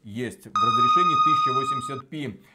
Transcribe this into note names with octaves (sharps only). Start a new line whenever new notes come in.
D#6